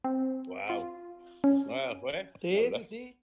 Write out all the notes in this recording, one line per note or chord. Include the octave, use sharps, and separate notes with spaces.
C4
F4
C#4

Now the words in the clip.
Wow. Ah, fue. Sí, sí, sí.